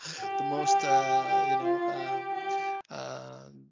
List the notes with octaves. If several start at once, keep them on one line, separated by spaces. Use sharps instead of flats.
G4
G4
G4
F4
G4
G4